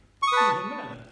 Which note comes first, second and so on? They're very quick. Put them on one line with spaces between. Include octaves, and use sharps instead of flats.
C#6 D#6 B4 A5